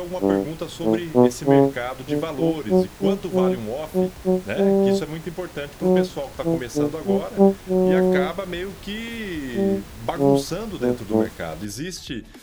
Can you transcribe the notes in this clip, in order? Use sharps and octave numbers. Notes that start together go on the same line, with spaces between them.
G2
A2
B2
C#3
D3
E3
F#3
G3
F#3
F#3
F#3
G3
F#3
E3
D3
G3
G3
F#3
G3
C#3
B2
A2